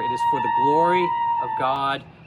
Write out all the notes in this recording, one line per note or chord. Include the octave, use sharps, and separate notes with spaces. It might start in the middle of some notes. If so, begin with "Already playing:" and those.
Already playing: A#5
A5
A#5
A#5
B5
A#5
A5